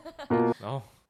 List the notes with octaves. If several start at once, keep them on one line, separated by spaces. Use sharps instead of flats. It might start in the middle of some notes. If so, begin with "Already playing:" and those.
B2 A#3 F4